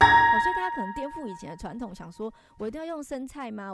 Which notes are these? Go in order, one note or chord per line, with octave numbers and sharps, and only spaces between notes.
A#5 G#6 A#6